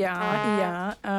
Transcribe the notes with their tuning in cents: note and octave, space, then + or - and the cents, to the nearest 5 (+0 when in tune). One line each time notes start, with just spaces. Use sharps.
G#3 +25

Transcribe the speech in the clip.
Jā, jā.